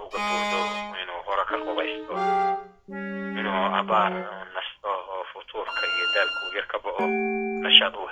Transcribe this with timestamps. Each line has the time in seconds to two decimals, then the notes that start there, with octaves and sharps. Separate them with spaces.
0.13 G#3 D#5
1.49 D#4 A4
2.12 F#3 G4 G#4 F5
2.89 G3 C#4
3.92 F#3 C#5 F5 A5
5.69 F6
6.99 A3 G4 F#5 D7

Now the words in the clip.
uga burdo inuu hore ka qubaysto inuu abaar nasto oo futuurka iyo daalku yar ka bo'o nashaad uu